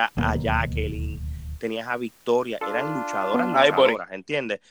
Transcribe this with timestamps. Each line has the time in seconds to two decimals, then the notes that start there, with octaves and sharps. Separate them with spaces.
0.17 D1 D#2 B2 A#3
2.61 D4 F4 A4
3.34 B3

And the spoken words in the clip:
a, Jacqueline, tenías a Victoria, eran luchadoras, luchadoras, ¿entiendes?